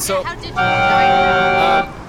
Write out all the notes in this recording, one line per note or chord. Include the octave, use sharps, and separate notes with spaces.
D#2 F#3 F#5 G5 D6 F6